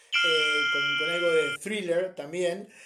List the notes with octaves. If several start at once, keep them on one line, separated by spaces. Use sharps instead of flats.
F6 C7 D7 E7 F#7 G7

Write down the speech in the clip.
eh, con, con algo de thriller también.